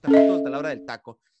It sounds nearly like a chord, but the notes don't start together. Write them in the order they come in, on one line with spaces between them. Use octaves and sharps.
C#4 A4 D#5 E5